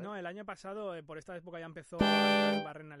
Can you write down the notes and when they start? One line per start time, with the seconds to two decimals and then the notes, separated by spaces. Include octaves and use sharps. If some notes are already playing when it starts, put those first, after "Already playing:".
2.01 G2 G#3 D4 G5